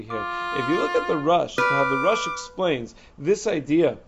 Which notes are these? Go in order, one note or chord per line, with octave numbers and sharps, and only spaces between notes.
F4 D6
B4 D6 F6 F#6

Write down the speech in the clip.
here. If you look at the rush, how the rush explains this idea